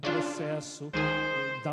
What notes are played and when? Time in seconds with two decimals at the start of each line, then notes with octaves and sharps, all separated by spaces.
0.03 C#3 D4 F4
0.93 C#2 D#3 G#4 C5